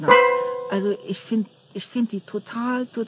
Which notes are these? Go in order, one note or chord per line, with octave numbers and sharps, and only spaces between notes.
B4 C5 B5